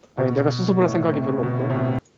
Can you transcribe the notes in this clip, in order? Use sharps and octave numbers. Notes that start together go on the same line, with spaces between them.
B2
A2
C3
B2
A2
C3
B2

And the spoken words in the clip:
아니, 내가 수습을 할 생각이 별로 없고요.